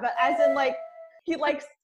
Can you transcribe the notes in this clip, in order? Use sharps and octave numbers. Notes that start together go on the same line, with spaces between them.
F5
E5